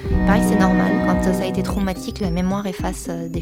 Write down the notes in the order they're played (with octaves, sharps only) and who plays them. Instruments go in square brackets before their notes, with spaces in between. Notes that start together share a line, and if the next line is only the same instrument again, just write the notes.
[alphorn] B2 [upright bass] E3 F#3 [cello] D#4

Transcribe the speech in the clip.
Il paraît que c'est normal, quand ça a été traumatique, la mémoire efface euh, des